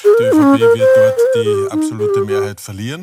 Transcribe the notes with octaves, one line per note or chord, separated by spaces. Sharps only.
G#4
A#4
C5
D#4
C#4
A#4
C5
A#4
C5
A#4
G#4
G4
D#4
G#4
G4
G4